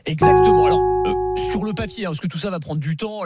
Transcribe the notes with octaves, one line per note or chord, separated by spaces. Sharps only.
G#1 F#4 G#5